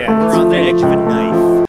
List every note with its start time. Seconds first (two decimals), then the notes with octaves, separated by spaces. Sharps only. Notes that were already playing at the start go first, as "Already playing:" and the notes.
0.08 A3
0.33 F3
0.58 F3
0.83 C#2
1.07 A3
1.32 F3